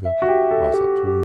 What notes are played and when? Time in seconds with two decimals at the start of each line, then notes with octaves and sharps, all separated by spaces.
0.05 E5
0.22 F#4
0.28 G4
0.51 A4
0.74 G4
1.06 G4